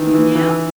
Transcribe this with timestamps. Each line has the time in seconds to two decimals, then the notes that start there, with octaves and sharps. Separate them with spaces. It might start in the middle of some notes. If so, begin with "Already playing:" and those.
Already playing: D#3 E3
0.14 E3
0.35 E3